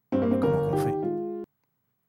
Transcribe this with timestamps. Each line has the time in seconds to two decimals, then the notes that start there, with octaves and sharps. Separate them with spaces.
0.12 G2 C4
0.22 A#3
0.31 C4
0.42 G1 A#4
0.72 D#3 G4
1.03 G#3 F4